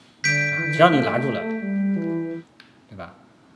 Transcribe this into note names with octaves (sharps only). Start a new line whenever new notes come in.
D3 G6 B6 D7
E3
D3
E3
A3
G3
E3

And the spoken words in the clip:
啊，只要你拿住了，对吧？